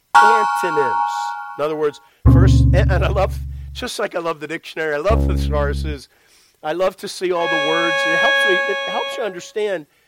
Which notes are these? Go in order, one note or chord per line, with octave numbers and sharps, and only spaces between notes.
G#5 A#5 C#6 F6 F#6
C#2 A#2 C4 C#4
C#2
C#5 G#5